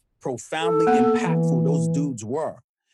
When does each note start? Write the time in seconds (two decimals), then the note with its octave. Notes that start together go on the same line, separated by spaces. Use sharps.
0.61 A4
0.87 A#3 B3 F#5
1.24 E3